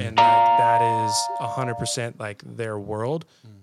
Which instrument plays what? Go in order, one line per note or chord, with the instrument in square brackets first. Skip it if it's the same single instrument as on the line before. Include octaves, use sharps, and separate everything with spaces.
[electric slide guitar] D5 F5 A#5